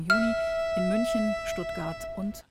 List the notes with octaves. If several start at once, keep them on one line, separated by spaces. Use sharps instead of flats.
E5 F6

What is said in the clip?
Juni, in München, Stuttgart und